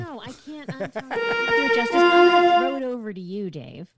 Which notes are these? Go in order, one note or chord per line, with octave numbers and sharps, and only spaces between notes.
A#4
F4 F5